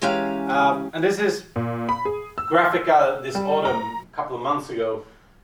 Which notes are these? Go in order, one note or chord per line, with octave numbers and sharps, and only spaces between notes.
E3 G#3 C#4 G4 F5 A#5
A#2
B5
G#4
E6
G3
A#5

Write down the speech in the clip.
Uh, and this is Graphika this autumn, a couple of months ago.